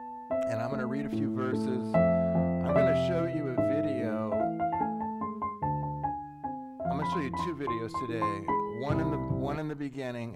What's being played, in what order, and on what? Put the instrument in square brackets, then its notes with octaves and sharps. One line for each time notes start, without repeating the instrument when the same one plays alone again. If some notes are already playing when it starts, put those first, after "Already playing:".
Already playing: [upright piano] B3 A5
C4 E5
A3
A2
A3
F2 E5
F2
D5
C3 E5
E3
G#2 E5
A3
E5
E3 F5
F5
A5
A3 G#5
A5
G#3 C6
C6
D2 A5
A5
D3 G#5
C4 G#5
E5
F2 F5
B5
C6
E3
B5
C6
E3 C6
C6
E3
C6
G#3 B5
C2
C2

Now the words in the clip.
And I'm going to read a few verses. I'm going to show you a video I'm going to show you two videos today one in, the, one in the beginning